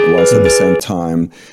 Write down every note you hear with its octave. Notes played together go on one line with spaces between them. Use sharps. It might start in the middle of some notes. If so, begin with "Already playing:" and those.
Already playing: G#4
B4
G#4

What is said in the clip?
whilst mm. at the hmm. same time,